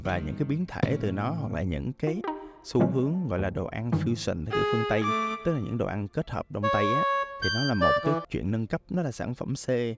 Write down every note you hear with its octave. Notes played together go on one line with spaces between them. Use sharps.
G1 D#3
A2 C#4
F4
D#4 G4
D3 E3 F#3 G#3 C4 C#4
D#2
G2 D#3 E3
G#4
A3 D6
C#5
G6
D5
E3